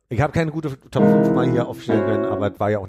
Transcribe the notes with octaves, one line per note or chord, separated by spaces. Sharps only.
C3 E3 G#3 A#3 D#4
C#4 E4 F#4 A4 C5 C#5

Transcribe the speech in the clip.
Ich habe keine gute Top 5 mal hier aufstellen können, aber es war ja auch